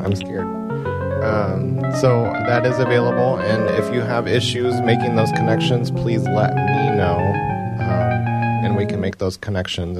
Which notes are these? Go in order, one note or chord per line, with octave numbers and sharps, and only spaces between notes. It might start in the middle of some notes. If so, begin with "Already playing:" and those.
Already playing: F#3
C#4
C#4
A3 A4
A3
C#3 A#4
F#2 B4
F#2 C5
C#5
C#3
E5
F3
C3
C3
C#4
E5
D4 D#5
A#3 E5
D4 F5
F5
A2
E5
D#4 D#5
D#4 D5
B3 C5
F#3
D5
F3 C#5
F3
C5
G#3 C#5
D5
G#3 D#5
C#4 E5
F3
C#4
G#2
B2
B2
F5
B2 F#5
A3 G5
E3 G#5
C#3 G#5
E3 G5
E3
C3
F3
F3
C3
F#3 F#5
C#3
C#3 G#5
G#5
C#3 G5
D#3 F#5
G#2 G#5
G#2 A5
G#2 G#5
F#3 G5
A#2
A#2 G5
D#5
A#2 F#5
A#2 G5
A#2 G#5
A#2 G#5
A3
G#3
F3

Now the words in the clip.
I'm scared. Um, so that is available, and if you have issues making those connections, please let me know, um, and we can make those connections.